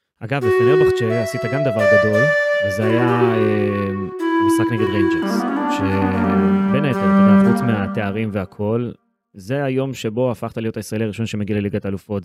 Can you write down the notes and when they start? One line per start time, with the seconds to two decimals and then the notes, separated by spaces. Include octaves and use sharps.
0.42 F#4
1.10 E5
1.79 D5
2.13 D5
2.82 F#4
2.90 E4
2.99 F#4
3.08 G4
3.16 F#4
4.19 E4
4.77 F#4
4.87 E4
5.23 G3
5.30 A#3
5.39 B3
5.48 C#4
5.57 D4
5.81 C#4
5.91 D4
6.02 B3
6.13 A#3
6.24 G3
6.93 G3
7.44 A#3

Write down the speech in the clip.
אגב, בפנרבכצ'ה עשית גם דבר גדול, וזה היה אה, המשחק נגד ריינג'רס, שבין היתר, אתה יודע, חוץ מהתארים והכל, זה היום שבו הפכת להיות הישראלי הראשון שמגיע לליגת האלופות.